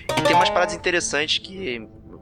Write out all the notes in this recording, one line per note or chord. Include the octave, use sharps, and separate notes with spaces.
D#4
D#3
D4
F3
G#3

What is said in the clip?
E tem umas paradas interessantes que